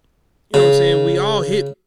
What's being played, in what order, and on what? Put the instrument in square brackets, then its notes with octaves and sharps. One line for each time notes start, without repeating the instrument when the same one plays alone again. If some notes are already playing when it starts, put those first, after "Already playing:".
[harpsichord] C#3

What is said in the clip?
you know what i'm saying we all hit